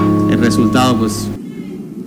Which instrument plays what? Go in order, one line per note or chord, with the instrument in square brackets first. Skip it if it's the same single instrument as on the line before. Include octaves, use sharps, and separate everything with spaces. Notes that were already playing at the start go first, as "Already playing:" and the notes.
Already playing: [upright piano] G#2 F3 C#6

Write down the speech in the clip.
el resultado pues